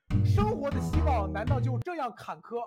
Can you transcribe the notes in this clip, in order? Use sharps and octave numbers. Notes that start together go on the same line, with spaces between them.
G2 A#2
A3
E2
D#2
A#2